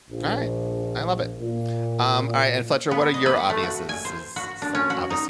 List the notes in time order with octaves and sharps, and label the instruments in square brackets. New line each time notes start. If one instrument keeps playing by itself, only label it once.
[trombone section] A#1
A#2
[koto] B3
D#5
B4
A3
F#4
G#5
C5
F#4
D4
C#4
F#4
D#4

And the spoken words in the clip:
All right. I love it. Um, all right. And Fletcher, what are your obviouses? Is obvious